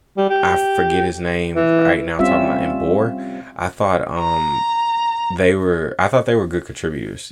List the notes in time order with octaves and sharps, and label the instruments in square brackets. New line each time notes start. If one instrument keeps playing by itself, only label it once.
[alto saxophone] G3
G4
E3
[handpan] G3 C4 C#4 F4 E5
[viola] A#5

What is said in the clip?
I forget his name right now. talking about Embor. I thought um they were I thought they were good contributors.